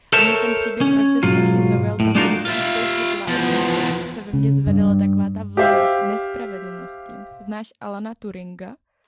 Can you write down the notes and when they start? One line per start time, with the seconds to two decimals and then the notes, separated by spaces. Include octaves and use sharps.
0.13 A4 A#4 C5 C#5 E5 A5
0.81 C#4
1.23 B1 G#2 F#3 F4
2.00 A2
2.15 G#3 D4 D#4 F4 F#4 A#4
2.45 F4 E5
3.28 E2 F3 B3
4.33 C#3
4.67 G2
5.57 G4 C5 E5 F5